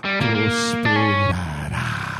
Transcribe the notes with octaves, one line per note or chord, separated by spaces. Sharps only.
G3
A#3
A#3
D4
C#4